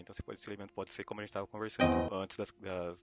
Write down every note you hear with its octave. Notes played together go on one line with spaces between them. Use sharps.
E2 C4 D#5 G5